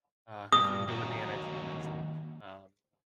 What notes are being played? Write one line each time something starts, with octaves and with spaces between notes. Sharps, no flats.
G2 D#6
D#2 F#3